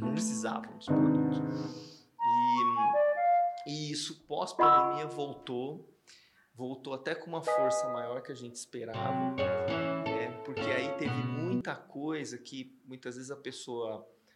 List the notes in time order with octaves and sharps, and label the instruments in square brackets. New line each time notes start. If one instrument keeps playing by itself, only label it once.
[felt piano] A3 B3 B4
G#2 C3 D#3 B3 D4 D#4
[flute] A#5
C#6
G#5
D5
F5
[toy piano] F4 D#5 F#5 B5 C#6 E6
[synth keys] B4 D#5 G#5 D#6 B6
[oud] C3 F#3
F#2 G#4 C#5
E3 C#4
A4
C#4 F4 A4
B2 B3